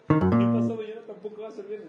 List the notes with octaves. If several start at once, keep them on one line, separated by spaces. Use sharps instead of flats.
D#3
F#2
A#2